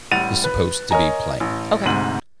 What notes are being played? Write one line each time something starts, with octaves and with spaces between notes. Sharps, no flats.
A1 G3 F#5 A6 D#7 F7
B4
A#4 C#5 D#5 G#5 A#5
A1
D2 G#2 C3 D#7 F#7